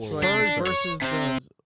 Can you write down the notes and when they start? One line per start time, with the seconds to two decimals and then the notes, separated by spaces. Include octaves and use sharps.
0.24 D4
0.68 C#5
1.02 C3 C4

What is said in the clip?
one. Spurs, Spurs. versus the